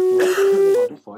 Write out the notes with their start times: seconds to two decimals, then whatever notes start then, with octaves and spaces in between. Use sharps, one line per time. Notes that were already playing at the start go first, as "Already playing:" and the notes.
Already playing: F#4
0.36 G4
0.74 B4